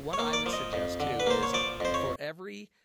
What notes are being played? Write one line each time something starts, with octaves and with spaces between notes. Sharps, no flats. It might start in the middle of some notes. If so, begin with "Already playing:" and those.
C#5
A#3
D5
F3
D#5
F2
D3
B4
A#3 C5
C#5
F3 D5
F2 C5
C#5